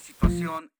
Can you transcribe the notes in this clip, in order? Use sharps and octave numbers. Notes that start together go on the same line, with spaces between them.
F3